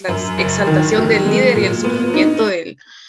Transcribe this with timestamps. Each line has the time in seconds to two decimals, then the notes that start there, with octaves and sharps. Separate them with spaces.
0.08 F#2
0.37 F#1
0.67 D#3
0.97 F#3
1.25 G#3
1.55 A#2
1.84 B3
2.14 D#4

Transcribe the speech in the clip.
exaltación del líder y el surgimiento del,